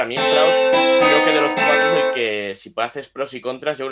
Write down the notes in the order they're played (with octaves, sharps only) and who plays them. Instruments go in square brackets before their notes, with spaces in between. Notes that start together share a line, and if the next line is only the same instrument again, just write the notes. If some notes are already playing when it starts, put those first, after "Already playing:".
[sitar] A3 C4
C4 E4
B3 D#4
A3 C4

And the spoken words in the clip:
A mí Stroud creo que de los cuatro es el que, si haces pros y contras, yo creo